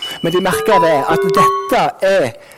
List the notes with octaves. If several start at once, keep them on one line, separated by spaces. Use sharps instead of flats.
F#7
A4
B5
G4
C#6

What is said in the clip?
Men de merka det, at dette er